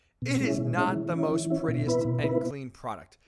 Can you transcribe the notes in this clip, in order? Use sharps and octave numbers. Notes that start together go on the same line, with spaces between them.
B2
G#3 C#4 E4
B2
G#3 C#4 E4
E3
C#4 E4
E3
C#4 E4
B2
B3 E4 B4
B2
B3 E4 B4